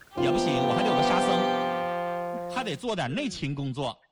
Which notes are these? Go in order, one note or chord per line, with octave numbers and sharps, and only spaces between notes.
G2 C3 F3 B3 F4 G4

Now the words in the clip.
也不行，我还得有个沙僧，还得做点内勤工作。